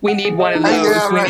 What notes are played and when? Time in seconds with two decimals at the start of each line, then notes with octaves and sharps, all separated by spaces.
0.08 F#5
0.25 G#4
0.40 D#5
0.55 D#4
0.72 F#5
0.87 G#4